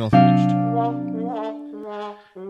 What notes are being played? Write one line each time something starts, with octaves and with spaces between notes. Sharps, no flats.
C3 F#3 C4 D4 F5 D#7